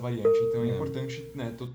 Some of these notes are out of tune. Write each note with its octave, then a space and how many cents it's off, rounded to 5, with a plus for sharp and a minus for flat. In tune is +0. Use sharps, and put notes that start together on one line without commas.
A#4 -40